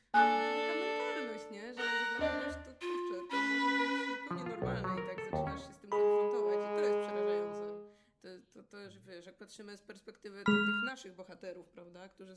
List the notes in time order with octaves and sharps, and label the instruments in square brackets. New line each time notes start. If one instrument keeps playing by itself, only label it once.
[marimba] A#3 G#5 F#6 [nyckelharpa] D4 A4
[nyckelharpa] A#4 F#5
[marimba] D#2 D#5 [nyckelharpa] C4 D4
[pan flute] F4
[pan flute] C#4 [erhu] B4
[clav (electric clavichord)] F3
F4
B1
F#3
A#4
A4
D#2
C#4
[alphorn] G#3 [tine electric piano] G#4 B5
[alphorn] G#3
[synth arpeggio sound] G#3 B5 [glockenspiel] F6 F7